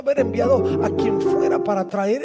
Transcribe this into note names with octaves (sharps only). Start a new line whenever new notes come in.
F#2 G#4 A#4
F#2
G4 A4
E3
G#4 A#4
C#3 G4 A4
F4 G4